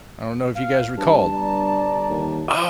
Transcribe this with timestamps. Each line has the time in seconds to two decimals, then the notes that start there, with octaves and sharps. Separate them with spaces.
0.55 F5
0.98 G2 A5
1.33 G1 D5 A#5
2.10 D#2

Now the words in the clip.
I don't know if you guys recalled. Oh,